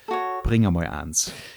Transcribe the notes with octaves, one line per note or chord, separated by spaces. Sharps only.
F#4 A4 C#5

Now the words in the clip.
Bring einmal eins.